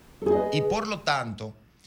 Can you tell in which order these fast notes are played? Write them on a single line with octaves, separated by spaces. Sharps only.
A4 G#4 D#5 B4